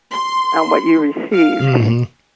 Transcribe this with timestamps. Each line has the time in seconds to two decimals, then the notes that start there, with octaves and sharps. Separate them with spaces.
0.14 C6
1.34 F5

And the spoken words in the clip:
on what you received Mm-hmm.